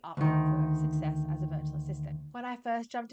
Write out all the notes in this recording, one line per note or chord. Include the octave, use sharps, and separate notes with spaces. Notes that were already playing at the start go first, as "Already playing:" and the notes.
D2 D#3